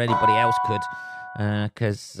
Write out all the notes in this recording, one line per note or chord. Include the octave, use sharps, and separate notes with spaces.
F#5 B5 C#6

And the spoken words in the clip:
anybody else could because